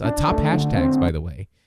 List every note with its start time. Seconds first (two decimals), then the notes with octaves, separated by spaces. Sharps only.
0.04 D4
0.28 A3
0.52 D3
0.76 C4